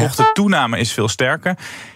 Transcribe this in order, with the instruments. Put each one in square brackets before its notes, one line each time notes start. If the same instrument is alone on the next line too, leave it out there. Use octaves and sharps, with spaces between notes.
[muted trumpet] A4